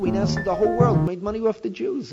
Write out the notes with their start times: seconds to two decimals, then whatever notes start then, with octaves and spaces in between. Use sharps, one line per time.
0.05 A2
0.23 D#2
0.37 A6
0.51 D#5
0.64 F4
0.80 C#2
0.93 D#3